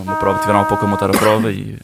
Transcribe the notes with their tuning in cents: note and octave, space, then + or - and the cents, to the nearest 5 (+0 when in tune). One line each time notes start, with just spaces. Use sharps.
D#4 +20